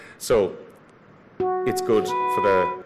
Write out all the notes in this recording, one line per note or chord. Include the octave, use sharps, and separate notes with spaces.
F#4
B4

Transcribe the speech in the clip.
So it's good for the